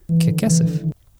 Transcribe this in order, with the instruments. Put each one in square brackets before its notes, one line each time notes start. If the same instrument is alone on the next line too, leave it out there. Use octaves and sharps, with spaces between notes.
[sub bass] E3
D3
E3
D3